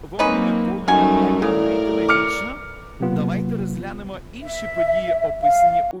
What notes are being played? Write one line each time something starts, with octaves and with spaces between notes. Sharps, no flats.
F#3 A#3 C4 C#4 D#4 B4
F#2 G3 A3 D#4 A#4 F#5 G#5
A2 C#3 A#4 D5
D6 F6 C#7
C3 F#3 A#3 B3 F4
E5
F5